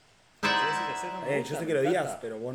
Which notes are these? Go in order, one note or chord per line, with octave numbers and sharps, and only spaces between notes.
D#4 E4 C5 D5 E5 F#5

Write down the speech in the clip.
Sí, sí, ya sé, no me Eh, gusta, yo sé que lo digas, pero vos